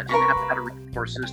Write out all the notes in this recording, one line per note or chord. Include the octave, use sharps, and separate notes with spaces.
A#4 B4 C#6